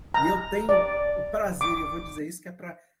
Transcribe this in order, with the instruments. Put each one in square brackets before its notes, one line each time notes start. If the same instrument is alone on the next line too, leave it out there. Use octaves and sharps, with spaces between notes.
[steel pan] A#5
D5
D6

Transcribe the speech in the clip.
e eu tenho o prazer, e eu vou dizer isso, que é para